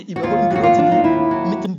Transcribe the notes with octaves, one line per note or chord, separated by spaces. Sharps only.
F#4
D#2 F4
D#2 F#4
F4
D#2 D4
D#4
D#2 E4
F#3